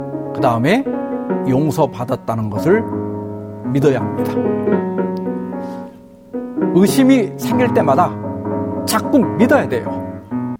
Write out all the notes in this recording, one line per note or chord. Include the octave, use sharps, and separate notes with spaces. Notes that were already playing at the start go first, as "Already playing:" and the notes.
Already playing: C#3 C#4
D#4
C#4
D#4
B3
C#4
B3
F#3
F#2
G#2
G#2
B2
C#3
G#2
B3
B3
G#3
G#3
F#3
F#3
B3
C#4
B3
D#3
F#3
C#3
B2
G#2
B2
G#2
F#2
G#2
F#2
G#2
F#2
G#2
F#2
G#2
F#2
F#2
B2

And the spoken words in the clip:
그 다음에 용서받았다는 것을 믿어야 합니다. 의심이 생길 때마다 자꾸 믿어야 돼요.